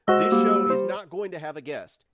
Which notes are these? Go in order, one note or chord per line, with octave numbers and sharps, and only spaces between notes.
G#3 F#4 C5 D#5 E6
G3 A#3
C5